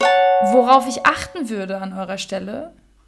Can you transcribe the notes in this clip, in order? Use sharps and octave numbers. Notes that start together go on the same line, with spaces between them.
C#5 F#5 A5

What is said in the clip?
Worauf ich achten würde an eurer Stelle,